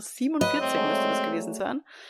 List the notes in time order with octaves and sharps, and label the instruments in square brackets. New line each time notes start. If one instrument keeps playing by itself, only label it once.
[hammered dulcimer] F#3 [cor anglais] B4 [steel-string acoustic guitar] D#5
[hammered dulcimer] A2 D5 G5 [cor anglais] C4
[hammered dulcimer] F#3 G#3 A3
A3